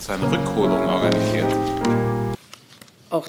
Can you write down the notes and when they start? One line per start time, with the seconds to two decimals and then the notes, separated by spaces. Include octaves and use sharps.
0.22 C#3 F#3 A#3
0.62 F#3 A#3 C#4 E4 G#4
1.01 A2 F3 G#3 C4 D#4
1.41 C4 D#4 G4 C5
1.81 A#2 G3 A#3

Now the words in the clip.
seine Rückholung organisiert. Auch